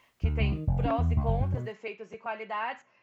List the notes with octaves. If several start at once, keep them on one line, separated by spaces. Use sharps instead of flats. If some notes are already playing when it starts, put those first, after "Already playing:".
D2
C#2
D#3
F1
C#4
E2
C#2
F#1
F#2
B2